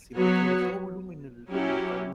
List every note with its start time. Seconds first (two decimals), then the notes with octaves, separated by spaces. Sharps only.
0.14 F#3 B3 F#4 C#5
1.48 F#3 C#4 E4 G4